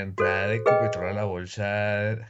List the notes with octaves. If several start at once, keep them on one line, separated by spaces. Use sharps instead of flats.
F#4 A4 C5
G#4 B4 D#5 G5